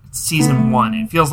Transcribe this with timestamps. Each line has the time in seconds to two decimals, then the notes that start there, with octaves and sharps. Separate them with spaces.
0.39 A3 B3 D#4
0.58 A3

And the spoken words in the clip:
season one it feels